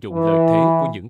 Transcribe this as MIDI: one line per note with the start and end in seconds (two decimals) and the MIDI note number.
0.12 0.91 52